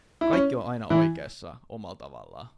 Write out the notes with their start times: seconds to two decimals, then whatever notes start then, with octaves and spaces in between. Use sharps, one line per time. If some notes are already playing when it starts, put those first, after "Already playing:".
0.21 E4
0.33 C#4
0.90 E3 E4